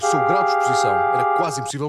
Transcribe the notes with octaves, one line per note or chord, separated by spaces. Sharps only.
G4 G#4 F5